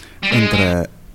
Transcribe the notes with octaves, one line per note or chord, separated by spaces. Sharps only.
G3
G#3
G#3